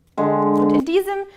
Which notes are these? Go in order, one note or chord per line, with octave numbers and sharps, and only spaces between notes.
D3 G#3